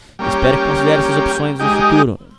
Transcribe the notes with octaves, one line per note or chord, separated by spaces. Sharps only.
G3 A#3 C#4 G4
G#3 D#4 G4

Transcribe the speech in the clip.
Espero que considere essas opções no futuro.